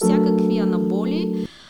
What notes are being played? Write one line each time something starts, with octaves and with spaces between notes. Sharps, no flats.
F#3 A3 D4 F#4 A4 A#4